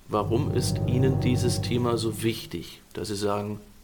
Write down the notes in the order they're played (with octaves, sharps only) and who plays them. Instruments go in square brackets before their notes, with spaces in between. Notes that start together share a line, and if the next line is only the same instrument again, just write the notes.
[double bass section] G1 A2 D#3 E3 F#3